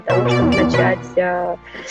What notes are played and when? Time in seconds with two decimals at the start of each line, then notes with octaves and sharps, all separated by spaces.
0.09 B2 E5
0.25 B2
0.31 D5
0.42 E2
0.52 D5
0.58 E2
0.74 B2 B4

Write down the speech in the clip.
того, чтобы начать э,